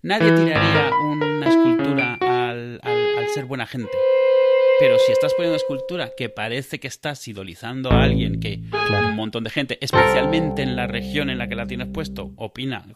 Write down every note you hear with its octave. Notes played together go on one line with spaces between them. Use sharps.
E3
G#1
A#4
B5
A#4
E4
C#3
D7
F#4
G#4
B4 C5
A1
G#4 G#5
C2 C4 A4 A#4